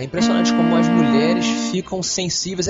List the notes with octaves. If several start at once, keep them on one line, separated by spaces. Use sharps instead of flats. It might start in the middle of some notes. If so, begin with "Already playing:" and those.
A#3 D4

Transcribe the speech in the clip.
É impressionante como as mulheres ficam sensíveis.